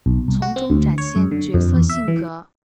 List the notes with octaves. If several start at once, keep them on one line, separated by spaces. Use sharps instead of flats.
B1
C2
F#4
C4
D2
C#5
F#2
D3
F2
E2
E5
E3